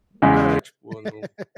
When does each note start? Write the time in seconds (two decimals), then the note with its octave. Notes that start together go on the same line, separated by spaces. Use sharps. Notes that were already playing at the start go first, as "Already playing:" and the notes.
0.22 E2 C#3 G#3